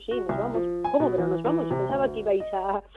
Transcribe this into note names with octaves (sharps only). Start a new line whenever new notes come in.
F#4
C2
F3
G#5
B2
E3
E3
C3
D2
D#5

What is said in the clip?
sí, nos vamos. ¿Cómo? Pero nos vamos. Yo pensaba que ibais a,